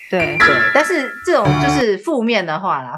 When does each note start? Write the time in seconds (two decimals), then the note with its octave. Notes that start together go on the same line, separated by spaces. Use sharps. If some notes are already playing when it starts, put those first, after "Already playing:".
0.20 D7
0.40 E6 F6 G#6 A6 B6
1.45 D2